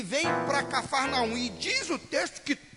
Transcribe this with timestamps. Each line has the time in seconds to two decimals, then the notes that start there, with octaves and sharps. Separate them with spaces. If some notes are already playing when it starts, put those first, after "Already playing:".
0.24 A#2 E3 F3 B3 C4
1.04 E2 A#4 C5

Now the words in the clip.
vem para Cafarnaum. E diz o texto que